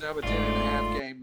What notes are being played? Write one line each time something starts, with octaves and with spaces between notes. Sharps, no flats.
G1 G#2 A3 F4 D5